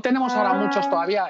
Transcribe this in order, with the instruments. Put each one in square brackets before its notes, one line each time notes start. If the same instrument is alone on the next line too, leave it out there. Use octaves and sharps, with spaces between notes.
[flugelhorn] B3
C#4